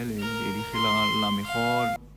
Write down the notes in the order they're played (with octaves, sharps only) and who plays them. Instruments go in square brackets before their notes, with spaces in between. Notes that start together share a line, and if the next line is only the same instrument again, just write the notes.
[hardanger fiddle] A#4
C6
F5